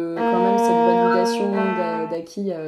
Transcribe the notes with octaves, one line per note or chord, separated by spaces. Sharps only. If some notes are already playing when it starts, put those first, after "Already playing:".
A#3
A3